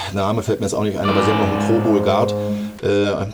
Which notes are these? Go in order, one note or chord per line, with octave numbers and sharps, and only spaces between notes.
G#2 D5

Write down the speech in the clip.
äh, Name fällt mir jetzt auch nicht ein, aber sie haben noch einen Pro Bowl Guard. Äh,